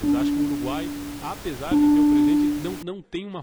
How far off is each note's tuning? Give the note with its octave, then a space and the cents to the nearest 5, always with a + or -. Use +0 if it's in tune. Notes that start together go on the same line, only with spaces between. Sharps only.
D4 -25
D4 +5